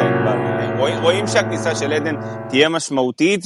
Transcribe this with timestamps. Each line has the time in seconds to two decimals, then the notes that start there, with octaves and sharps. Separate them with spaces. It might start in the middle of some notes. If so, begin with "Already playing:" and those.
Already playing: C2 A#2 F#3 A#3 C#4
0.08 A2
0.38 A2